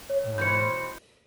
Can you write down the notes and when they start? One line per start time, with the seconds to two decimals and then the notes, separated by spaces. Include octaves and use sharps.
0.10 C#5
0.38 B2 E3 C5 G6 C#7